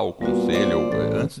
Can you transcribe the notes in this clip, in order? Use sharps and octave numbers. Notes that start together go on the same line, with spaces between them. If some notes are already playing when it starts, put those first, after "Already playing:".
A#2 G3 B3 F#4
C5 D5
A1 A2 A4 A6